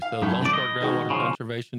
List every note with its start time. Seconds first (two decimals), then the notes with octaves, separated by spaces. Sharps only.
0.02 F5
0.22 F#2 A2
0.41 C2 D5
0.53 D#5
0.81 D#3 G#3 F#4
1.10 C#3 F3